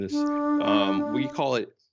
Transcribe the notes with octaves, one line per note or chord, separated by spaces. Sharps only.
D4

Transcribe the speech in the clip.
This um, we call it,